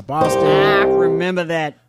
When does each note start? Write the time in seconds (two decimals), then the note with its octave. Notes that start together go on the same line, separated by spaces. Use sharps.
0.21 C2 D#4 G4 C5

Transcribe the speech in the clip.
of Boston. I remember that.